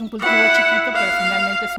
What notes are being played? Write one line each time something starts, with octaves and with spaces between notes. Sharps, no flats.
E4 F#5
F5